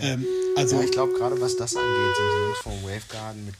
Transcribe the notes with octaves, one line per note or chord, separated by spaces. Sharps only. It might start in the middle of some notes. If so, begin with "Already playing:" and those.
F#4
F4
F#4 B4
G#4